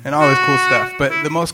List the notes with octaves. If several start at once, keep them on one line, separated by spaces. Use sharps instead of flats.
F#4
E4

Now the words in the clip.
and all this cool stuff. But the most